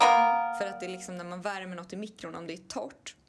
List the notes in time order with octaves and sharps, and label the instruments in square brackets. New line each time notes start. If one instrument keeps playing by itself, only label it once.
[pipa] A#3 B3 A#4